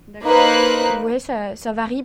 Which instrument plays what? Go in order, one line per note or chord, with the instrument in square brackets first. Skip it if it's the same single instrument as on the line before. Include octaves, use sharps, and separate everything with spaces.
[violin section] A#3 D#4 B4 C5 F#6